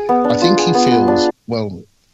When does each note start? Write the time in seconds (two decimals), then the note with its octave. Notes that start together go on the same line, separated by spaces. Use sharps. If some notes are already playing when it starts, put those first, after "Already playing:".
Already playing: G#4
0.09 B3
0.24 D4
0.42 F4
0.57 G#4
0.74 B3
0.91 B3
1.08 D4